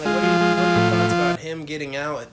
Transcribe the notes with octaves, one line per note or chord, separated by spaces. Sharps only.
G#3 F4
F3
G#3
F3
A2
F3
F3